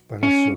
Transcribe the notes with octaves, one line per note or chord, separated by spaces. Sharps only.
C#4